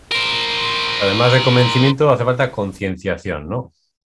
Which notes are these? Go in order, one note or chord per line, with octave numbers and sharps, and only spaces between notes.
A#4 C5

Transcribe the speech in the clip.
Además de convencimiento, hace falta concienciación, ¿no?